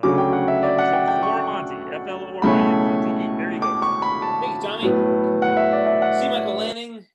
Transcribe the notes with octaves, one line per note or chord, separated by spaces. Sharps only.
D2 C#3 F#3 C#4 D6
G5
F#5
E5
D5
F#5
G5
G5
C#6
C#2 B2 A3 C#4 E4 B5
D6
C#6
B5
A5
A2 F#3 B3
F#5
E5
D5
E5
F#5